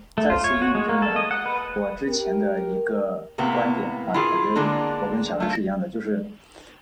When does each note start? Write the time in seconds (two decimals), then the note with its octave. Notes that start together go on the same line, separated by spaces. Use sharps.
0.18 A3
0.30 F4
0.44 C#5
0.62 F#4
0.75 G#3
0.89 A#3
1.02 A4
1.16 D#5
1.31 F#5
1.46 B4
2.07 G4 A#4
3.38 A2 C3 A#3 B3
4.14 E4 F4 G#4
4.56 D3 G#3 A#3 D4
5.40 A3 F4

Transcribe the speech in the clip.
再次印证了我之前的一个观点啊，我觉得我跟小文是一样的，就是